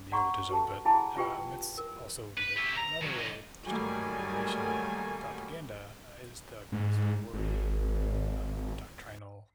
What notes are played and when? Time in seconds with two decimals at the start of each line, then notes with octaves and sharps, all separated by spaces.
0.12 D5 F#5 A#5 C6 C#6
0.49 F#4 G4 A4 B4 A5
0.85 E4 G#4 F#5 G#5 A5 B5
1.17 F4 G4 B4 G5
1.77 A#4
2.37 B4
2.56 E4 G4
2.77 A#5
3.01 D#3 F#3
3.18 G2 D#5
3.65 D#3 F#3 G3 A3 A#3 G#5
6.72 G#2
7.33 G#1